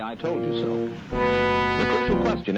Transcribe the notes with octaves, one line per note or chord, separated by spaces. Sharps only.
A#2 A#3
F#1 B2 A3 B3 B4
C2 F3 G3 A#3 C4 F4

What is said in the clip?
I told you so. The crucial question,